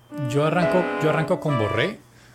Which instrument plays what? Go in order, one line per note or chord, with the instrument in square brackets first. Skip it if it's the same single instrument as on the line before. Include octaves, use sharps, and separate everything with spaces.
[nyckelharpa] D4
[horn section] G#3 B3 C4 [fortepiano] E5
[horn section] E4 D5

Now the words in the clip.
Yo arranco, yo arranco con Borré.